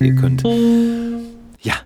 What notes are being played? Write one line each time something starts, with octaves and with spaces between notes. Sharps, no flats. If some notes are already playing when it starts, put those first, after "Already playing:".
C3
A#3